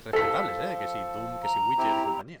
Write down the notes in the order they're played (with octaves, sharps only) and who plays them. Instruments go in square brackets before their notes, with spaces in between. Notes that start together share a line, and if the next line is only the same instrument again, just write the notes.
[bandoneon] F3 [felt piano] A4 B6
[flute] A#5
[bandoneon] C4 E4 G4